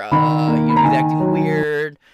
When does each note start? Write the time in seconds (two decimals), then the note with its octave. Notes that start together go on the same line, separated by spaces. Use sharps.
0.12 D#3 B5
0.47 A#3
0.69 B5
0.76 A#5
0.83 D#3 G#5
1.20 F#3